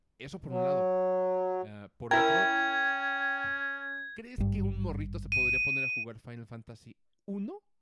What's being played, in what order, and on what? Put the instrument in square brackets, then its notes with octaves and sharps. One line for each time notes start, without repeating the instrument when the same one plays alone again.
[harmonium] F#3
[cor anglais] C#4 [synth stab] E4 A#4 [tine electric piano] G5 [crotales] G#6
[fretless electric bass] G#1 G2
[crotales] D#7